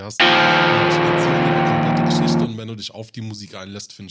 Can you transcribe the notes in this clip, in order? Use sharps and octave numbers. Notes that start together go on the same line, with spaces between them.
D#2 F3